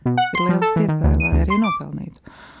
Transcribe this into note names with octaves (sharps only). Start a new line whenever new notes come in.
B2
F#5
C6
F3
A4
E3
D#3
D2
D#7
D2
C6
D6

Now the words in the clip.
ir lieliski iespēja, lai arī nopelnītu.